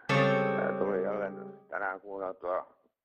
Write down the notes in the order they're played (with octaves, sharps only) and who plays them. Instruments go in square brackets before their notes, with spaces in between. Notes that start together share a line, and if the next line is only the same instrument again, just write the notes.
[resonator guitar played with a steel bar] C#3 G3 G#3 C4 A4 C#5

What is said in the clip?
Tuli jälleen tänään kuunneltua